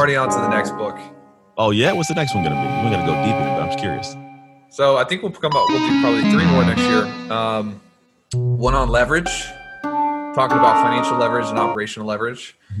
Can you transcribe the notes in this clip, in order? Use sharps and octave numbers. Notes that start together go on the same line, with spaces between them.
C#2 G2 G#3
G5
C#3
B5
D#4
C#4
G#3
F2
B3
B2
F1
G5
D4
C#4 D4 A4
A#4 D#5
D#5
F4 A#4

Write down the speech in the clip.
already on to the next book. Oh yeah, what's the next one gonna be? We got to go deep in it, but I'm just curious. So I think we'll come up. We'll do probably three more next year. Um, one on leverage, talking about financial leverage and operational leverage,